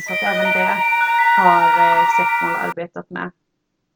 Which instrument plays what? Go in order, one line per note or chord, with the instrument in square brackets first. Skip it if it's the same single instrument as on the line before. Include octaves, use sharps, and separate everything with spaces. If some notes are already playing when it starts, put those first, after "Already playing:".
Already playing: [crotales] B6
[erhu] D#5 [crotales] D7
[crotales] F#6
[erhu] A#5 [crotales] D7
[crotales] D7
D7
F#6
B6
F6
F6
D6
D6
D7
B6
D6